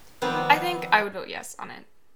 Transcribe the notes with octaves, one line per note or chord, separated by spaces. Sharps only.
D#3 F3 G3 B3 C4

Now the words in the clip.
I think I would vote yes on it